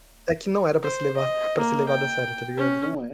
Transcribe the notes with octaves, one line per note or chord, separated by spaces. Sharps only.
C5
D#5
A#3
G5
C#4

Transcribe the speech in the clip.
é que não era pra se levar para se levar da série, tá ligado? Não é.